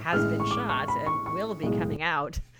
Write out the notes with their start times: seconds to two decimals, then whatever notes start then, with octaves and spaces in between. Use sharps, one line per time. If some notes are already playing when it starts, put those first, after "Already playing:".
0.13 A1 A2 G#3 F6
0.40 C#6
0.51 D6
0.69 C#6
0.88 B5
1.06 C#6
1.26 C#6
1.63 B1 A2 G#3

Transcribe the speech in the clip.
has been shot and will be coming out